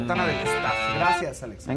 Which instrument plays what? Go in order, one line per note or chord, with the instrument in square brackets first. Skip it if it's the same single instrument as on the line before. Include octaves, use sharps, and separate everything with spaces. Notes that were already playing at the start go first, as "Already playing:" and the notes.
[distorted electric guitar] G3 E5
[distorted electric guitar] C#2 F4 [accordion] A4
[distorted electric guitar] A2 C#5 [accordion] E6
[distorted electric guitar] F4 [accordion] A5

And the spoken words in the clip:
botana del staff. Gracias, Alexander.